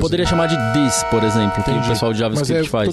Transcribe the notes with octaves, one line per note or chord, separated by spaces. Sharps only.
A#4 E5 F#5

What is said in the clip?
Poderia né? chamar de this, por exemplo, entendi. que o pessoal de JavaScript Mas é, faz.